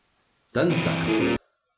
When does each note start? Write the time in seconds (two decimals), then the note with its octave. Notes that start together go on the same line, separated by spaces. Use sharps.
0.70 E3 C4
1.07 A2 A#3 G#4
1.19 D#1 A#2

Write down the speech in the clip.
تنتقد